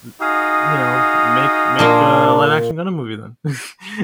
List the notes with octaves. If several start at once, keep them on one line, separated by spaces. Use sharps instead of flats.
D#4 F#4 G#4 F5 D#6
A#2 A#3 D4 F4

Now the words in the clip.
you know, make make a live action Gundam movie then.